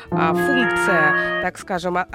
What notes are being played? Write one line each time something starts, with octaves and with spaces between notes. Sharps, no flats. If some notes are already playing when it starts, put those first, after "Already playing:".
F3
G#4
A#4
C#5
D#5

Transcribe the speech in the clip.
а, функция, так скажем,